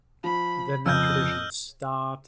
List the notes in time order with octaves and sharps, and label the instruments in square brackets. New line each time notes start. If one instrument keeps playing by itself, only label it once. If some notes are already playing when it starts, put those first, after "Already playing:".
[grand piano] F3 [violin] B5
[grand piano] F2 [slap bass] C#3 F3 [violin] D#5 [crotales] E6 F6 G6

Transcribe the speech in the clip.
then that tradition stopped.